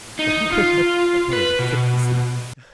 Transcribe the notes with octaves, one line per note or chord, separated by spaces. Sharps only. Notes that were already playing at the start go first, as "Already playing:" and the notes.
D#4
F4
B4
B2